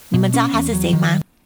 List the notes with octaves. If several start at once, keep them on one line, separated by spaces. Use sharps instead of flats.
B2
C#4
E2
F#3
D#3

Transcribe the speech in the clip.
你们知道她是谁吗？